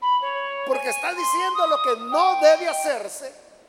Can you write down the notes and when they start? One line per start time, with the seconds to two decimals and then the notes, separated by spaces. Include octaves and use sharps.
0.01 B5
0.21 C#5
0.71 G#5
1.16 C6
1.54 D#6
2.11 G5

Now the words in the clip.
Porque está diciendo lo que no debe hacerse